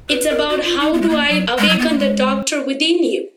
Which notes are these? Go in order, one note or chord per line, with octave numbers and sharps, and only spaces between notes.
B4
A#4
F#4
F4
D#4
B3
G#3
A#3
F#3
G#3
F#3
B3
A#3
G#3